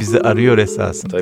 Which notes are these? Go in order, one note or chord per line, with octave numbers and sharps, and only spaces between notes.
F4
G#3 F#4
D4 G#4
G#3 A4